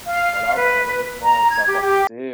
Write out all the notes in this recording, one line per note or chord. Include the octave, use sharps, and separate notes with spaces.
F5
B4
A#5
G#6
G4
G4